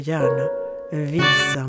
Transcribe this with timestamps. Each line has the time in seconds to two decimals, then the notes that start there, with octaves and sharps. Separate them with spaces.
0.20 A#4 B4 C#5
1.18 C#3 F#4 D5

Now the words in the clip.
gärna visa